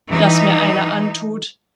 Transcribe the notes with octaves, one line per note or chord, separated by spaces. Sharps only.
E3 D#4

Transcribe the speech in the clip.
dass mir einer antut,